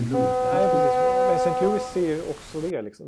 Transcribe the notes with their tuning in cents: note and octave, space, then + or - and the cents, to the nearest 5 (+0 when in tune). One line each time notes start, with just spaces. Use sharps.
B3 +40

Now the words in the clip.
Louis. Nej, precis. Men St. Louis ser ju också det, liksom.